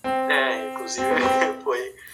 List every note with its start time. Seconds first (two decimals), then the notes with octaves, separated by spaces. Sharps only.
0.04 C4
0.98 C4
1.11 B3
1.23 C4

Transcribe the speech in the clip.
É, inclusive foi